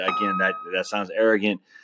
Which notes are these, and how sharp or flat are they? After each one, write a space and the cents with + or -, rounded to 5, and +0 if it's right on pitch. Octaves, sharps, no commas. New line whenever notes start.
D#6 +30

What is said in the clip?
Again, that that sounds arrogant,